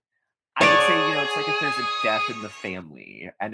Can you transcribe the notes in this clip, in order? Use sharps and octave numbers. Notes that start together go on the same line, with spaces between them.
G#4 C#5 D5 F#5 A5